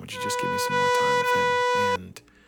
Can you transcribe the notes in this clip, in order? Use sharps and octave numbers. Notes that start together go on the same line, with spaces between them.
B4
B4
B4